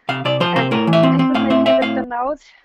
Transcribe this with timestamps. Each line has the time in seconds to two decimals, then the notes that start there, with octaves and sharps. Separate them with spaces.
0.09 C3 F5
0.25 C3 D5
0.40 F3 C5
0.56 C3 C5
0.71 A2 A#4
0.87 E3
0.93 E5
1.03 C4
1.19 C4
1.34 A2 F5
1.50 C4 E5
1.66 C4 E5
1.81 A2 F5